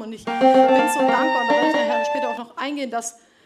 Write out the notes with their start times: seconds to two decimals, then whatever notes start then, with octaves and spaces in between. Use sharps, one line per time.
0.27 A#3 G5
0.41 C4
0.54 C4
0.63 A#3
0.68 C4 A5
0.79 A#3
0.99 C4
1.08 A#3 A#5
1.17 C4
1.50 D4
1.62 D#4
1.74 D4
1.90 A5